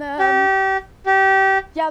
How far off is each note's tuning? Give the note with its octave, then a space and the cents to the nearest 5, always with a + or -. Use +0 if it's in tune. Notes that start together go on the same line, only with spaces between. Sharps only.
G4 -30
G4 -25